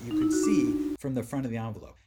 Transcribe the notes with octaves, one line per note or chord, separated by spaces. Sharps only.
D#4
E4
F#4
D4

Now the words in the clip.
you could see from the front of the envelope.